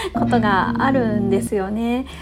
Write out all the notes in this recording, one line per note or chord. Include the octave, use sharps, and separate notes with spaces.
A#2 F5
F3
A#2
A#3
A#2
F3
A#2
A#3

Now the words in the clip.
ことがあるんですよね。